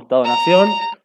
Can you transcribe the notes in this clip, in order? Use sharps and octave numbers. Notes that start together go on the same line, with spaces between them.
A#5